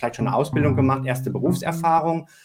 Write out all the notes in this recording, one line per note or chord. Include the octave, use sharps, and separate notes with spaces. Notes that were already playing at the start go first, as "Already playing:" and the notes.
C3
B2
G2
B2
C3
D3
C3
E3